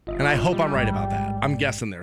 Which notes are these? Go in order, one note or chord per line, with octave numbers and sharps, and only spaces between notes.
G1 F4 D#5 E5
G3
A1 G#2 G#3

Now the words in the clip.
And I hope I'm right about that. I'm guessing there.